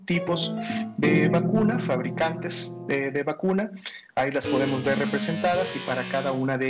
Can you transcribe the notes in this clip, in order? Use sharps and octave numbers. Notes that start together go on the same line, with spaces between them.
C#5
E3
A3
F5
A2
B2 E3 F3 G#3
A2 D4 G#4 A4 B4
G#2 A3
F#3 G#4 A#4 B4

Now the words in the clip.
tipos de vacuna, fabricantes de, vacuna. Ahí las podemos ver representadas y para cada una de